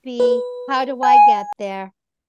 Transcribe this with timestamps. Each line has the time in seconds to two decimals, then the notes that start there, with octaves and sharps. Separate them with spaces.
0.20 B4
1.03 G#5